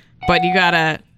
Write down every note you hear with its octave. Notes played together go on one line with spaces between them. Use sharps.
F#5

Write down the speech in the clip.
but you gotta.